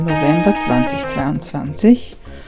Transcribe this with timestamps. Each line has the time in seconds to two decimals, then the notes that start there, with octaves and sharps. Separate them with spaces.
0.10 D#4 G#5
0.56 D#4
0.72 D#4
0.87 C#4
1.04 C4